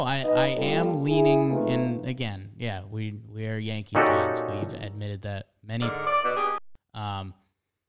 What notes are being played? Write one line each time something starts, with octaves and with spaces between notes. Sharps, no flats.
D#4 B4 D#5
G3 A#3 F4 A4
E4 G#4
A3 A#3 C4 D#4 F4 B4
A#2 C#4 D#4 F#4 G4 A4
G#2 D3 A#4 D5
D5
B2
D4 G4 G#4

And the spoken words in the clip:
I, I am leaning and again, yeah, we we are Yankee fans. We've admitted that many times. Um